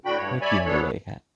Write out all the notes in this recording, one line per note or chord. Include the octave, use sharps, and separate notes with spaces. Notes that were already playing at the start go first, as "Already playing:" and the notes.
A2 D3 D4 F#4 G5 B5
G2 C#5
C#5 D5 E5 G#5 B5
B3 D4 A4 C#5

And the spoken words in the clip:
ไม่กินกันเลยครับ